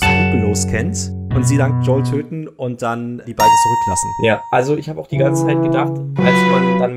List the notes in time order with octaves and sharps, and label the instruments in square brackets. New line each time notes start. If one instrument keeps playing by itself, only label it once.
[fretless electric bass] F#2 C#3 [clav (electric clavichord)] F#5 A5
[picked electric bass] B2
[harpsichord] A#5
[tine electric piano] C#3 [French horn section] E3
[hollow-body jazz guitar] F#3 [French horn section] F4 F#4 [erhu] B4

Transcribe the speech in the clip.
skrupellos kennt und sie dann Joel töten und dann die beiden zurücklassen. Ja, also ich habe auch die ganze Zeit gedacht, als man dann